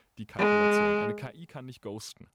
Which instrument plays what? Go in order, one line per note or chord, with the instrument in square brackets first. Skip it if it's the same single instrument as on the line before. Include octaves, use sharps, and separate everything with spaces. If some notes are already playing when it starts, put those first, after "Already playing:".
[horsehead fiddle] G#3